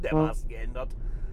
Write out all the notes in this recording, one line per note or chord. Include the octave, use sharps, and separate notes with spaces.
D#3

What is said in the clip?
dermaßen geändert,